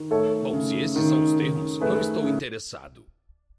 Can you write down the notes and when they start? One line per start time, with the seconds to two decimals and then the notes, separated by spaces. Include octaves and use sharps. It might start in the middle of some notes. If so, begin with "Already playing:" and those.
Already playing: D#3
0.11 A3 A4 C#5
0.53 C#3
0.96 D#3
1.39 D#3
1.80 A3 G#4 B4
2.24 C#3